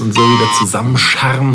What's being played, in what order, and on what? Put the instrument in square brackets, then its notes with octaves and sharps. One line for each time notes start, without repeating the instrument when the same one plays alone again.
[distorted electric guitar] A#5 C6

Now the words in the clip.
und so wieder zusammenscharren.